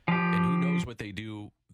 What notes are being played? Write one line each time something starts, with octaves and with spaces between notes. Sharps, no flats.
F3 G4